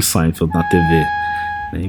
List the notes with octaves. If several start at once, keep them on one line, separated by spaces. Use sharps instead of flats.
G#5